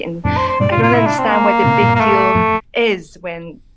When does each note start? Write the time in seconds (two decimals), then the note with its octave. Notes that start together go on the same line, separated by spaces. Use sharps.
0.24 F2 A2 D4
0.37 C5
0.48 C5
0.60 G2 A#2 D5
0.72 F4
0.77 A2 C3
0.83 F4
0.95 E4
1.06 D4
1.18 C4
1.29 A#3
1.64 A2 C3
1.82 G2 A#2
1.95 A#3
2.00 A3
2.35 F2 A2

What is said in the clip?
And I don't understand what the big deal is when,